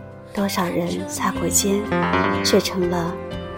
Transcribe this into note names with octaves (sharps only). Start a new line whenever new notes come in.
F3
F2
F#2
G2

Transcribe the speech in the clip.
多少人擦过肩，却成了